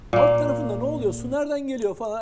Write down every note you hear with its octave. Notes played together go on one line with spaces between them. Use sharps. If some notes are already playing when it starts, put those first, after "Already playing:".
A#2 A#3